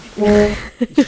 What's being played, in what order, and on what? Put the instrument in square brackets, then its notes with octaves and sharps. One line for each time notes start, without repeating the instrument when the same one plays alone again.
[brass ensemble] G#3